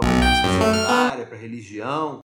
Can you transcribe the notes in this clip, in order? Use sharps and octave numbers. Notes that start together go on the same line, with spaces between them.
B1
G5
F#2
A3
F6
B3